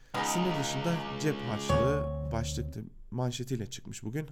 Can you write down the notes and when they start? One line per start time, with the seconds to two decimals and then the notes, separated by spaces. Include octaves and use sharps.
0.14 C#2 G#3 B3 D#4
1.69 D2 C4 C#5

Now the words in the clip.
Sınır dışında cep harçlığı başlıklı manşetiyle çıkmış bugün.